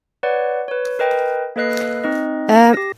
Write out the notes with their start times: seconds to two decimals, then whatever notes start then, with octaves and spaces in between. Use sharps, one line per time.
0.23 B4 C#5 D5 F#5
0.68 B4 C#5
0.99 A#4 B4 D#5 G5
1.56 A#3 A4 B4 D#5 F#6 C7
2.04 C4 D#4 D#5
2.73 G4 A#6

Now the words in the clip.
Eh,